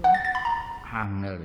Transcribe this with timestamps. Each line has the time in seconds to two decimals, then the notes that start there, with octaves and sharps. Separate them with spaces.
0.04 F#5
0.14 A6
0.25 A6
0.35 B5
0.45 A#5